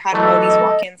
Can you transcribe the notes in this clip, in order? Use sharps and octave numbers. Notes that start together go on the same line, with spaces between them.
E3 F#3 A3 A4 D#5